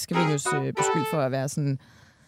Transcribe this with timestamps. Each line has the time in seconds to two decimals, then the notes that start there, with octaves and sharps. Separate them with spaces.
0.13 C4 D#4 G4 G#4 A#4
0.45 F#4 B4 D#5 F#5
0.77 G4 A4 B4 D5 F#5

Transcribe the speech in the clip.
Scavenius øh, beskyldt for at være sådan